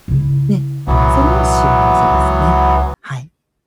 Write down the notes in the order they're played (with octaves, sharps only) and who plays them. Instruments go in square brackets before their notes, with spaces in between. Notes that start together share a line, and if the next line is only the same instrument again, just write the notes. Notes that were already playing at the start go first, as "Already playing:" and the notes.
[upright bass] C#3 E4
[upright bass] C2 A#2 [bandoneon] E3 F#3 B3
[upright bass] C#2 D#3